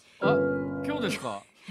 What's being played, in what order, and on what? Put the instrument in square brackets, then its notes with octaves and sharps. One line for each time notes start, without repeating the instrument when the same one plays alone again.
[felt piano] G1 A#2 C#4 B4 F6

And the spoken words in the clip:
あ、今日ですか？